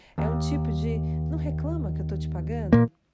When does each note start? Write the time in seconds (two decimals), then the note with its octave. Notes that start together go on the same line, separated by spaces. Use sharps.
0.18 D#2
2.73 A#2 A#3